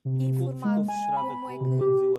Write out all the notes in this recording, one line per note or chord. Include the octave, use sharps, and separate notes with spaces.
C3
G#3
G#5
B5
C3
G4